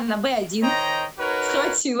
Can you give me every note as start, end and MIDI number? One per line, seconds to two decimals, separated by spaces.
0.62 1.06 51
0.62 1.06 72
0.62 1.06 73
0.62 1.06 75
0.62 1.06 79
0.62 1.06 82
1.18 1.73 63
1.18 1.73 66
1.18 1.73 70
1.18 1.73 71
1.18 1.73 73